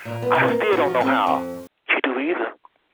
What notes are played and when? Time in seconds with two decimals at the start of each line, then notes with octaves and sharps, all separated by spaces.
0.05 A#2
0.22 B3
0.35 C3
0.48 A#3
0.73 F#4
0.85 F3
1.01 C4
1.27 F2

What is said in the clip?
I still don't know how. You do either.